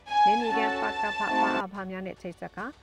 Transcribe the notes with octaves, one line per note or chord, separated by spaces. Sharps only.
G#5
C#4 F#4 A4 A5
A3 C4 D#4 F#4